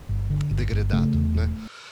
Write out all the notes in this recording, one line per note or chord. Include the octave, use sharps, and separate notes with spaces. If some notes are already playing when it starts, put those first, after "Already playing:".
G1
D3
G1
G1
C#3 A3
E2
E1